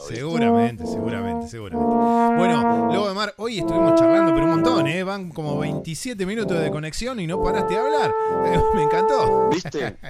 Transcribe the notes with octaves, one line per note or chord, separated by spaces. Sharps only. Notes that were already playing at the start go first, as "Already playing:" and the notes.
A#3
F2 E3 A3 A#3
D2 D3 A3 A#3
A2 E3 A3
A2 F3 A3 E4
A2 G3
F2 C3 G3
D2 C3 E3 G3
G2 D3 F3 A3 A4
F2 C3 G3
C2 C3 G3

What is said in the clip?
¿viste? Seguramente, seguramente, seguramente. Bueno, Lobo de Mar, hoy estuvimos charlando, pero un montón, ¿eh? Van como 27 minutos de conexión y no paraste de hablar. Me encantó. ¿Viste?